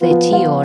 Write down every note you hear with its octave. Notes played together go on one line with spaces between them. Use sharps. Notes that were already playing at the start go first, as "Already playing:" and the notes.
Already playing: F3 B3 F4
F3
B3 F4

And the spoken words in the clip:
de chío o